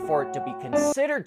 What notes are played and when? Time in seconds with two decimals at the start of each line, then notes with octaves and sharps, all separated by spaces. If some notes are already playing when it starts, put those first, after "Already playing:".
Already playing: A2 F#4
0.73 D4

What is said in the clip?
for it to be considered